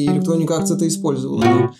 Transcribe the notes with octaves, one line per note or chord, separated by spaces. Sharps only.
F#3
G3
A2 F4 F#4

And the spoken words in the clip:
и Electronic Arts это использовала. Mm. Да.